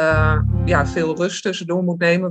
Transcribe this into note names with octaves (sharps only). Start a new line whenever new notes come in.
C#2 G#2
F3 C4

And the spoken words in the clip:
ja, veel rust tussendoor moet nemen.